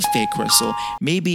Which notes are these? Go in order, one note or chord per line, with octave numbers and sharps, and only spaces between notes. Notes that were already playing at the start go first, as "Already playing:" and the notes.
G#5
G#5 A#5 C6 D6 F6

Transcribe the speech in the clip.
fake crystal. Maybe